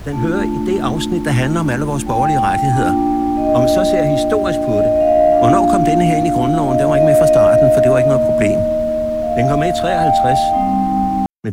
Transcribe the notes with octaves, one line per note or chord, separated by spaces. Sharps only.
A3 D4 F4 A5
G5
A#3 D4 F4
D#5
D#5
D#5
F5
A#3 D4 F4 F5
D#5
D#5
D#5
A#3 D#4
F5
G5
G3 C4 D#4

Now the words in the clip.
Den hører i det afsnit, der handler om alle vores borgerlige rettigheder. Om man så ser historisk på det, hvornår kom denne her ind i grundloven? Den var ikke med fra starten, for det var ikke noget problem. Den kom med i 53, men